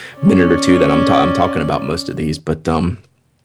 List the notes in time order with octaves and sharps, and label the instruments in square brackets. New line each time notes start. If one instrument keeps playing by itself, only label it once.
[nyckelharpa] C#4 D5